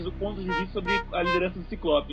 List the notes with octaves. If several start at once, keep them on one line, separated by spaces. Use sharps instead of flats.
A#4
A#4
C5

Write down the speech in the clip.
pontos de vista sobre a liderança do Ciclope.